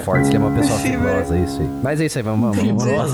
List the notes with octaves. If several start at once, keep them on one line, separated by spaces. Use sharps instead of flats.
C#2 B6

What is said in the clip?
forte. Ele é uma pessoa Fibra. fibrosa, isso aí. Mas é isso aí, vamos, vamos, vamos Fibrosa.